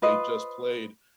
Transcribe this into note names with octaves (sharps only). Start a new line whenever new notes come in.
F4 B4 C5 D#5